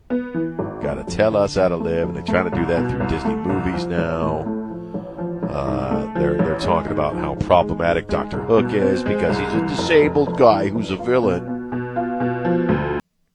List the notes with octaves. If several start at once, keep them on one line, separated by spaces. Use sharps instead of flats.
B3
E3
G#1
A3
F2
D3
F2
A3
F2
A3
C2
B2
C2
A3
C2
F3
A1
A2
A3
F3
A1
F3
A1
G#2
A3
F3
A1
G#3
G#2
F3
G#2
G#3
G#2
G#3
C2
B2
C4
G#3
C2
E3
F1
F2
F1
E3
F1
F4
B2
B3
B2
F4
B2
F3
D2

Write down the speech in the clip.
Got to tell us how to live, and they're trying to do that through Disney movies now. Uh, they're they're talking about how problematic Doctor Hook is because he's a disabled guy who's a villain.